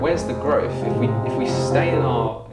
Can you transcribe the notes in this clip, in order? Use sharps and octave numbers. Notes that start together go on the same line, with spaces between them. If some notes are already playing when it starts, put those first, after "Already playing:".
Already playing: F2
G#3
G#3
C3
G#3 F4
C3
C3
F4
F2
C3 F4
C3 A4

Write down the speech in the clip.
where's the growth? If mm. we if we stay in our